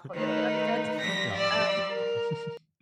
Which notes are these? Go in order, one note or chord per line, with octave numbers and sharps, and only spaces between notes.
D#3 A3 D#4 B4
F3 G3 A#6 B6
D5 E6
A#4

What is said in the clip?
von jeder Realität. Ja, richtig. Ähm,